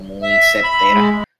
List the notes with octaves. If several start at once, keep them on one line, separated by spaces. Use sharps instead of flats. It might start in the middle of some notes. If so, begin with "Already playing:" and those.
E5
B5
G#3